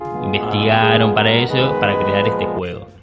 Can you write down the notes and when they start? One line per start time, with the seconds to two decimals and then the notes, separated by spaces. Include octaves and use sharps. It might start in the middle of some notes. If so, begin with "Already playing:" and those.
Already playing: F4 G#4
0.12 B2 G#3 B3
0.80 A#2 G#3 B3 F4 G#4
1.14 F#4 A#4
1.48 F#2 D#3 G#3 B3 G#4 B4
2.16 A#2 F3 G#3 B3